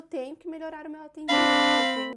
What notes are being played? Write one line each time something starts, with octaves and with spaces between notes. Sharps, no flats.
C4 D4 F5 B5